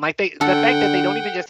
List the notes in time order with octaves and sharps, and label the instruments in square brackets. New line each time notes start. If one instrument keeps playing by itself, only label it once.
[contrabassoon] D3 [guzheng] A4 [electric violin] F#5 G5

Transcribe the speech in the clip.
Like they the fact that they don't even just